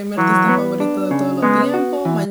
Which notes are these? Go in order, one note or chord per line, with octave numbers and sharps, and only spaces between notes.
E3 F#3
B3
D4
C#3
G#3 B3
F#4
E3